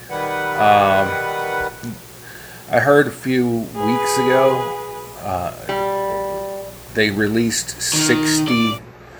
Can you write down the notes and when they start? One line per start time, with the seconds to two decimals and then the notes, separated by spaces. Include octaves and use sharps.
0.10 D#3 G3 B4 F#5
3.76 G#4 B4
5.69 G3
7.93 D#3
8.48 D5